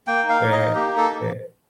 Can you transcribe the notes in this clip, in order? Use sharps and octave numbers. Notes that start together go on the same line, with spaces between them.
A#3 G5
D#4
F5
D#4
D#5
D#4
A#3 G4
D#4
A4
D#4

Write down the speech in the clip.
É, é,